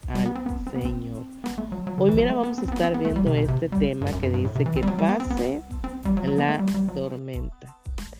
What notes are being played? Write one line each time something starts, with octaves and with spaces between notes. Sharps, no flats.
G3
B3
C4
B3
C4
B3
C4
B3
A3
F#3
F#3
D3
E3
F#3
A3
B3
C4
C4
B3
C4
B3
A3
G3
C3
B2
C3
G3
G2
F#2
F#2
G2
A2
C3
E3
C4
G3
F#3
G3
B3
C4
B3
C4
G3
F#3
F#3
B3
A3
G3
G3
F#3